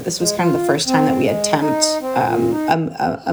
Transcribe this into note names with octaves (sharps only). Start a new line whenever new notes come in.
G#3
F4
C4
G#3
D#4
C4
A#2
D#4